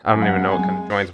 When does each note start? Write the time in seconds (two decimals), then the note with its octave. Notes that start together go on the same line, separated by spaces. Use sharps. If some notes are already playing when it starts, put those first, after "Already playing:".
0.12 F#2 G#5
0.22 F#5
0.37 G#3
0.52 G#5
0.59 G#3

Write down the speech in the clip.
I don't even know what kind of joints.